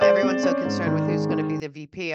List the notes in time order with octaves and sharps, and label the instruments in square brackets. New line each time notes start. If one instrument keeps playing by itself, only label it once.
[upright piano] G#3 C5 D5
C4
C#4
G#2
D#3
G#3
D#3